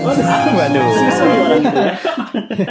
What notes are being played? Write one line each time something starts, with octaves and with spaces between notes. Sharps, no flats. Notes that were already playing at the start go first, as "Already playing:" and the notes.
Already playing: G3 A#3 C#4 F4 F5
G5
A#2 F3 C4 D#4 G#5
A#5
G#5
A#5
A#2 G3 C#4 F4 C6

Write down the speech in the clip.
waduh. Sekali orang itu ya.